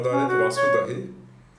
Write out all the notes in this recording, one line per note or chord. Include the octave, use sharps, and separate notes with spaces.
C#4
F#4
C#5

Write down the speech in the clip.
adalet vasfı dahi